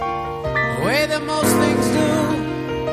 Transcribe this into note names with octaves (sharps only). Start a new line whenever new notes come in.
G5 C#6
D6 A6 B6
G#2 B3 F4 A4